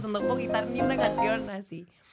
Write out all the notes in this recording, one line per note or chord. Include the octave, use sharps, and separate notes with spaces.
G#2 F3 C4 D#4 C5
D#5
G#1 G#2 D#3 C4 C5 F5
D#5 G#5
F5 A#5